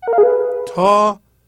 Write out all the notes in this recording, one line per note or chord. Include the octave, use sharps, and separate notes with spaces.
F#5
A#4
F5
G#4
B4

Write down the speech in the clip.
تا